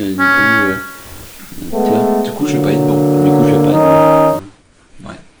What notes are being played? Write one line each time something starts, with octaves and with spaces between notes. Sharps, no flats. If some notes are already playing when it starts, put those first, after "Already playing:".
C#4
G#3 A3 B3
D3 F#3 A#3
D#3 C#4 D#4